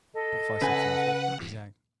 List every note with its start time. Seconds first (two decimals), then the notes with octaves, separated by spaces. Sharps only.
0.14 A4 D#5
0.62 C#3 B4 F#5 G#5